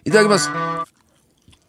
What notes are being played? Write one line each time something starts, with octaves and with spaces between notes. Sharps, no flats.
E3
D3
E3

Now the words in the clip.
いただきます。